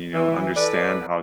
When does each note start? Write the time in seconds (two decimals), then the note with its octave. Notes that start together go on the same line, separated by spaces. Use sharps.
0.14 E3
0.56 A4 B4 D5